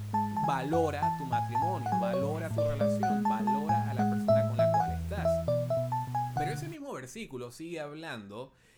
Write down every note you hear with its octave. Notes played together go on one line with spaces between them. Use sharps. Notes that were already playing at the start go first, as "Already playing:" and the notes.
Already playing: G#2
G#3 A5
A5
E3 G#5
F#2 F#5
E3 A5
A2 G#5
A5
A2 G#5
F#5
F#3 G#5
D5
C#5
A2
A2
D5
G#3 D5
F#5
G#3
A5
G#3
A5
A2 G#5
G#3 F#5
A2 E5
E3 E5
G#5
F#5
E2
E3
E5
B2 D5
E5
B2
A5
B2
G#5
D3 F#5